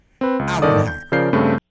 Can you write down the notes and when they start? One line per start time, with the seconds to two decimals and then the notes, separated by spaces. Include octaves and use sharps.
0.21 C4 B4
0.39 C#2
0.62 G1 D#3 D#4 A4 D5 D#6
0.87 G6
1.12 C#3 F3 A#4 D5 G6 C7
1.33 G2 C#3 A3 C4